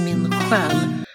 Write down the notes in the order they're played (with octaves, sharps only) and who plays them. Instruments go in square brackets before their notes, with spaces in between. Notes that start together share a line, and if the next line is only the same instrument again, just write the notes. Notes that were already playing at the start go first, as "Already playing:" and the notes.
Already playing: [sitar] G4
[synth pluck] A#2 F#3 B3
[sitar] G4
F#4
F#4
[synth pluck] C#3 F3 A#3 D#4 [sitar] F4